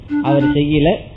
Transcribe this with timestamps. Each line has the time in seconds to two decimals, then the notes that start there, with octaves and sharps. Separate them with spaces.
0.09 D4
0.24 D#4
0.39 D4